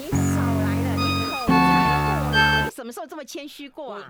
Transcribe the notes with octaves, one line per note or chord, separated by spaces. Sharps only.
F#2 C#3
D#6
D2 F3 C4 F#4 A5
D2
A4 G6